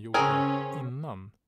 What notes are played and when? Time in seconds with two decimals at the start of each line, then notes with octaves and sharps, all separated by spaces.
0.14 C#3 C4 C#4 G#4 A#4